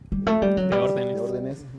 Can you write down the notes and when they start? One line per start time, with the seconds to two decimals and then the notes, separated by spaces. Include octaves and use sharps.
0.12 G3
0.27 A3
0.42 G3
0.57 F#3
0.72 G3